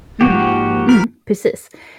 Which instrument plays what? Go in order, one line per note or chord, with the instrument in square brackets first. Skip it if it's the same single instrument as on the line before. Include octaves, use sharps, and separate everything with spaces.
[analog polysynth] G#2 F3 A#3 [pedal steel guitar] F#4 G4
[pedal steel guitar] A#4 [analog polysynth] B5 F6